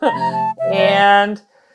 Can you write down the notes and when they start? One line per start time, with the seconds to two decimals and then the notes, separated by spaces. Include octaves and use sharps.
0.05 C3 F3 A3 A#5
0.13 B5
0.20 A#5
0.32 A5
0.59 C3 F3 A3 E5
0.77 D#5